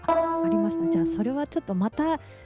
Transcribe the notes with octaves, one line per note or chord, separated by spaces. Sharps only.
E4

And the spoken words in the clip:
あ、りました。じゃあ、それはちょっとまた、